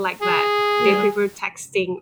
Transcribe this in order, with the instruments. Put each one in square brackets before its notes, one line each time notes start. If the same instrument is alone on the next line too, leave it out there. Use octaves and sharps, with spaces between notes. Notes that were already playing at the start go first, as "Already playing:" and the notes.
[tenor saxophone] G#4